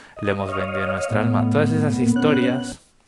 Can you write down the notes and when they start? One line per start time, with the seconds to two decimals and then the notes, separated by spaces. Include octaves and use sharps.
0.16 D#5
0.49 C#5 D#5 F5
1.11 A2 B3
2.02 A#2 A#3
2.16 C#4 F#6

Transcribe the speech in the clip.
le hemos vendido nuestra alma. Todas esas historias,